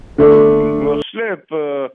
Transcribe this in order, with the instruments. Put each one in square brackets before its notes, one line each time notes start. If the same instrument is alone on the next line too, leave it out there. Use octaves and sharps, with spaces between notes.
[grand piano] D3 A3 D4